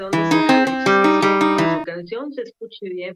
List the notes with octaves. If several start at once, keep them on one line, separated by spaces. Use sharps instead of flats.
E3
D#4
C4
C4
G3
D#4
G3
D#4
E3